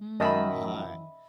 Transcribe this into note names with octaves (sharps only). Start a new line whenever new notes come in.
F#2 D#3 D#5 E5 A5 B5